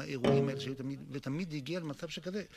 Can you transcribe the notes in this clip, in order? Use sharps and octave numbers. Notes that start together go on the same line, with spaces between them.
A#1 C#3